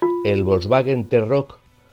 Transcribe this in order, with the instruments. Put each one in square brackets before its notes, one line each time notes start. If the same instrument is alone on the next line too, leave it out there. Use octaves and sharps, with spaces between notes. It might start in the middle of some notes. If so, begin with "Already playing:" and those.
[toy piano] F4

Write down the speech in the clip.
el Volkswagen T-Roc